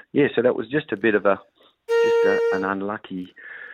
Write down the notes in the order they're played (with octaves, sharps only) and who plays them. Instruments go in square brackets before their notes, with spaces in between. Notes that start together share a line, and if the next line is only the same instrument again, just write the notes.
[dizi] A#4